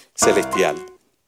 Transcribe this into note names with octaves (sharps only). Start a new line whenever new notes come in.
C2 E4 A#4 F5 D6 F#6
F#4 C6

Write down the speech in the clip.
Celestial.